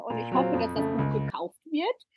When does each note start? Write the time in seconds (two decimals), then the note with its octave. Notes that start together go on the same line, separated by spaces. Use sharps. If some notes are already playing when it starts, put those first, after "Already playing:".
0.10 A#2
0.32 F#3 C4 F4
0.54 F2
0.76 C#3 A3
0.98 C#2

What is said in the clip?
Und ich hoffe, dass das Buch gekauft wird,